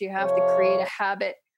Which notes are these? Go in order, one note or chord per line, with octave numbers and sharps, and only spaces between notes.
F2 C3 F3 C#5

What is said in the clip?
You have to create a habit